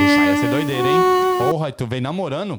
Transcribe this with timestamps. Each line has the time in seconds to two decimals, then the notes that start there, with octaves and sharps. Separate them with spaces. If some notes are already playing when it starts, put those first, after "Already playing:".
Already playing: D4
0.78 F#4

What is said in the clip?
Vixe, aí ia ser doideira, hein? Porra, e tu vem namorando?